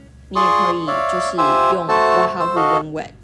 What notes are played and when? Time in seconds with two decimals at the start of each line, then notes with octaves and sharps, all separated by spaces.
0.36 F4 G#4 D5 C6 C#6 D#6
0.88 C#5 D5 E5 F5
1.38 F4 G4 C5 E5 G#5 E6
1.89 A3 F#4 A4 C5 A5 E6
2.40 C5 E6
2.56 F#4 A4 D#5 F5